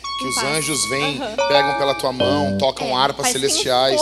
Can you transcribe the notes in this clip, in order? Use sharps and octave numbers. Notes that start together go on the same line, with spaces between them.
C#6
C#5 A#5 D6
G#5 G6
G2 D5